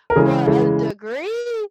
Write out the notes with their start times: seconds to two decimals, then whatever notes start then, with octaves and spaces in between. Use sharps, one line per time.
0.10 A#4
0.16 C#3 E3 G#3 G#4
0.47 C#3 E3 G#3